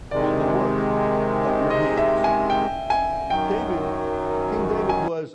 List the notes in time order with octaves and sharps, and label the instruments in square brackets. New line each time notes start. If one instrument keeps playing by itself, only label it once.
[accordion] C3 D#3 G#3 [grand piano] D5
[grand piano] D#5
E5
G#5
G5
G#5
[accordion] F#2 D#3 F#3 [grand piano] G5
[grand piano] G#5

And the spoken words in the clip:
on the work of your hands. David, King David was